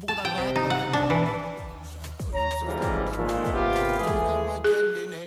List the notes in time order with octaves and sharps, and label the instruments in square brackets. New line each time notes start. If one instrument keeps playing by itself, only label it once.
[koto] A5
G5
C3
D#4
F#5
D4
E3
[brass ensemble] C#5 A#5
F2 G#2 C3 E3 G3 A#3
A#2 D#3 F3 G#3 A3
C3 A#3 B3 F4 G4
E3 G#3 A3 G#4
[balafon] G#4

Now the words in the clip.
bu kadar rahatlar aynı zamanda. Doyumsuzluğundan büyük korkun ama kendine